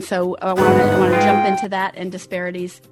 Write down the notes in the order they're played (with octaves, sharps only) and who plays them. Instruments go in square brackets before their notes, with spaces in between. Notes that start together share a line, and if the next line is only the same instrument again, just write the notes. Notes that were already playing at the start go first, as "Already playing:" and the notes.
[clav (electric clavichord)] G1 E2 B3 [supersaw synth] G#2 [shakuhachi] B4 [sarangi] F#5
[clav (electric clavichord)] F4 G#4 D#5 [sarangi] G5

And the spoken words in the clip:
So I want to I want to jump into that and disparities.